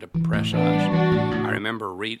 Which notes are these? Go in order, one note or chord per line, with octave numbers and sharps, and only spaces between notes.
E3
A2
E3 B3 D4
G3
E3 D4 F#4
A2
A2